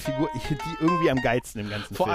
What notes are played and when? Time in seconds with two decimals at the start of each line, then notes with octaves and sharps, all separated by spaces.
0.05 D#4
0.44 G#4
0.59 A4
0.88 C5
1.17 A#5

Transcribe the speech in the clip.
Figur, ich finde die irgendwie am geilsten im ganzen Vor Film.